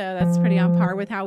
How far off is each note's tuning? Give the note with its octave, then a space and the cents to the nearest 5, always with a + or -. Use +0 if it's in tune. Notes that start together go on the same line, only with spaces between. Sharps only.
F3 -15